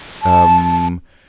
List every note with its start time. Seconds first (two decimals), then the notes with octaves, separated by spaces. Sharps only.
0.22 A5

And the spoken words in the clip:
Ähm,